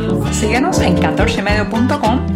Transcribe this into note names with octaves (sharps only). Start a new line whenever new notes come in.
D3 F#3 F4
G#4
F#3 A3 D4 D#4 F#4
D#3 B3 D4 E4 C5
D#3 A#4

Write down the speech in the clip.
Síguenos en 14medio.com.